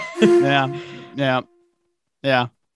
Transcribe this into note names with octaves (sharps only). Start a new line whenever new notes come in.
F4